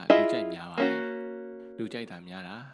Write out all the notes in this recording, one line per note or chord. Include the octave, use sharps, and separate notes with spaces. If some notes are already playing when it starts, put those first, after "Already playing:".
E4 F4 G#4 D#5 E5
A#3 C#4 F#4